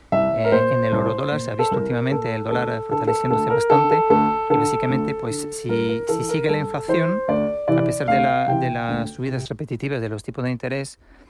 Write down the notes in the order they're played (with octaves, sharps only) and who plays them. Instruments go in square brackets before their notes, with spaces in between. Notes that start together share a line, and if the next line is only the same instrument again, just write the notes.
[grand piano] C2 E5
A#4
A#2 C5
C2
A#2
A4
C2 A#4
A#2 A4
D2 A4
D3 A4
A4
D2 A4
A#4
D3 A4
A4
D2 A4
D3 A4
D2
D3
G2 A#4
A#4
E3 A4
A#4
G2 A4
E3 C5
D2 D5
C3 E3 D5
D2 F5
C3 E3 G5
D2
C3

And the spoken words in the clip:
eh, en el euro dólar. Se ha visto últimamente el dólar fortaleciéndose bastante y básicamente pues si, si sigue la inflación, a pesar de, la, de las subidas repetitivas de los tipos de interés,